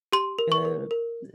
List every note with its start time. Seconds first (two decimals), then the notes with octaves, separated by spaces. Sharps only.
0.13 G4 C6
0.39 A#4
0.52 C#6
0.65 A#4
0.91 A#4